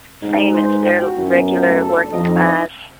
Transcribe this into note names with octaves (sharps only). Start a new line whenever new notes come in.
G#2 D#4
D#4
C5
B4
G5
F#4
F#2 E4
B3
E4
A3
A4
D4
F2 D#5
D#4
D#5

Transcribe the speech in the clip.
famous. They're regular working class.